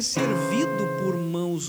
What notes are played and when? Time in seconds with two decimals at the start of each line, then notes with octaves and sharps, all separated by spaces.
0.17 C#3 E3 C5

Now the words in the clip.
servido por mãos